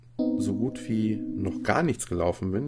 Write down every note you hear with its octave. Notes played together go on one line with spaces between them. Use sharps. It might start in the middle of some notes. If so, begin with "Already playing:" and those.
B3 C4 D#4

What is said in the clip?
so gut wie noch gar nichts gelaufen bin.